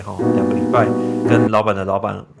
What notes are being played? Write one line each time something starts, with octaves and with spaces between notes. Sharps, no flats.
A#2 G3 B3 D#4 F#4
A#2 G3 B3 D#4 F#4
A#2 G3 B3 D#4 F#4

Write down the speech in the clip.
哈，两个礼拜跟老板的老板